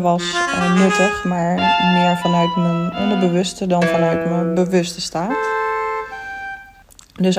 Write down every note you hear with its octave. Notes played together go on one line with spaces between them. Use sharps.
F3
F4
C#4
G4
G#3
G#4
F5 A5
B5
E5
B3 F5
E3
A4 C5
G5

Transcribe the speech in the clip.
was uh, nuttig, maar meer vanuit mijn onderbewuste dan vanuit mijn bewuste staat. Dus